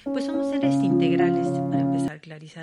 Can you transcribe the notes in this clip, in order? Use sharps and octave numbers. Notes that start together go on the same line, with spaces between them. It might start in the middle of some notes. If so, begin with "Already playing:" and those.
C#4
C#4
C#3
F3
F4
C#3
C#3